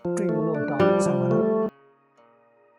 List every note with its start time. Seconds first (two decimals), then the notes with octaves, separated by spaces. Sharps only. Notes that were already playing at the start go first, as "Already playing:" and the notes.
0.05 F3
0.29 A3
0.55 D4
0.79 F3 G3
1.06 F3
1.31 A3